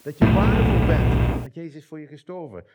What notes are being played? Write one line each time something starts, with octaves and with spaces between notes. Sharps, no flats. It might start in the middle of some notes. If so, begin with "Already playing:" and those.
D#1 B1 A2 A3